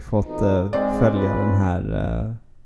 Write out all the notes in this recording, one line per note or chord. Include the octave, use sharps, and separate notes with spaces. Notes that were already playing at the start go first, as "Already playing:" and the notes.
F2 B2 D#4
G#2 G#3 C4 D5
C#4 F4 B4